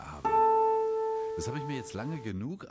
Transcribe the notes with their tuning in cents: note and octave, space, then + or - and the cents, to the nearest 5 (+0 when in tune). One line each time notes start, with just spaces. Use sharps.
A4 +5